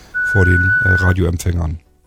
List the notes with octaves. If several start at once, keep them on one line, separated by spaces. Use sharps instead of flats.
F#6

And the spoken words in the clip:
vor den äh, Radioempfängern